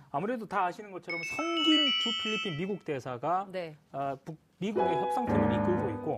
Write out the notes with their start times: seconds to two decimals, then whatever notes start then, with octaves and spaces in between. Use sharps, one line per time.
1.10 C#7
1.23 E7
1.39 E6
1.57 F#7
1.72 B6
1.87 D7
2.01 G7
2.27 E7
4.76 F#4 B4 E5 G#5
5.27 D#2 G#2 D4
5.78 B3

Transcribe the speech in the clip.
아무래도 다 아시는 것처럼 성김 주 필리핀 미국 대사가 네. 아, 북- 미국의 협상팀을 이끌고 있고